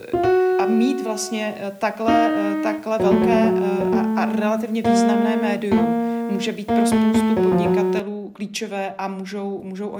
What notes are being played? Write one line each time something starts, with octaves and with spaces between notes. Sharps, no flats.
F4
F#4
D#4
F#3
A3
F#3
A3
F#3
F#3
A3
A#3
A3
A#3
A#3
A3
A3
F#3
F3
F#3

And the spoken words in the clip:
a mít vlastně takhle, takhle velké a, a relativně významné médium může být pro spoustu podnikatelů klíčové a můžou, můžou o